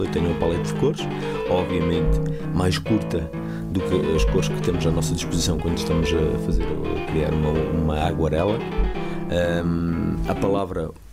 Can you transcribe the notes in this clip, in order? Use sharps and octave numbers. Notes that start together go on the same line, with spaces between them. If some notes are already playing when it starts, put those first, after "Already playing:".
G#2 D#3 F#4 G#4
G4 A4
G#4 A#4
A4 B4
G#2 D#3 A4 B4
G#4 A#4
G4 A4
G2 D3 F4 G4
F#4 G#4
G#4 A#4
A4 B4
G2 D3 A#4 C5
B4 C#5
A#4 C5
A#4 C5
F#2 D#3 A#4 C5
F#2 D#3
A2 E3 B4 C#5
A2 E3
G#2 D#3 A#4 C5
A#4 C5
A4 B4
A#4 C5
G#2 D#3 B4 C#5
B4 C#5
F#4 G#4
G4 A4
E2 C3 D#3 F#4 G#4
E2 C3 D#3
G#4
G#2 E3 G4 A4
G#4 A#4
A#4 C5
A4 B4
G#2 E3
F#2 D#3 G4 A4
D#4 F4
F4 G4
F#2 D#3 F#4 G#4
G4 A4
G#4 A#4
A4 B4
G2 D3 A#4 C5
G2 D3
B4
G2 E3 G#4 A#4
F#4 G#4
G4 A4
F#4 G#4
G2 E3 F4 G4
A2 E3
A2 E3
G4
C#3 E3 E4 F#4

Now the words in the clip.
Eu tenho uma paleta de cores, obviamente mais curta do que as cores que temos à nossa disposição quando estamos a fazer a criar uma, uma aguarela. Um, a palavra